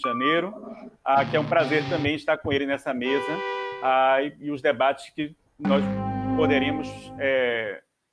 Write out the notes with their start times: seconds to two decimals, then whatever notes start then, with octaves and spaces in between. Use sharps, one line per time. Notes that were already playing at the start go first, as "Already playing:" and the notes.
0.04 D6
1.17 D2 A#2
1.60 C#3 G4
3.05 G4 B4
5.65 G#1 G3 C4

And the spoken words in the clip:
Janeiro, a, que é um prazer também estar com ele nessa mesa a, e, e, os debates que nós poderemos é,